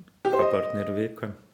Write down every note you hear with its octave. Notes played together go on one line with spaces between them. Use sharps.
G4
C5
D#5